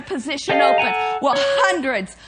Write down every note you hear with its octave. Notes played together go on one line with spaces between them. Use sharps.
G4 A4 D#5 F5
A4 F#5 G#5 A#5
C#5